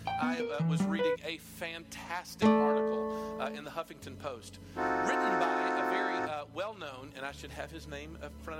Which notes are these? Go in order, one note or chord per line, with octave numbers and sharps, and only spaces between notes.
G5
B3
A#4
E3
G3
B4
A3 D5
C4 D#4 F4 F#4 A4